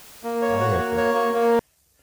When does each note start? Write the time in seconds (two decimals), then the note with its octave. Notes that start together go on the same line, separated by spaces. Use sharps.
0.24 A#3
0.42 C#5
0.60 F#4
0.78 A#3
0.97 C#5
1.15 A#3
1.34 A#3